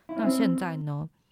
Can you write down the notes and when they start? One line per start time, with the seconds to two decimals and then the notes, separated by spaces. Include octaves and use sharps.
0.09 E4
0.17 C#4
0.24 C4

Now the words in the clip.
那现在呢？